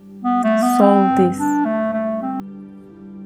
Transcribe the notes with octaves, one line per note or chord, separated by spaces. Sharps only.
B3
A3
B3
C4
D4
A3
A3
C4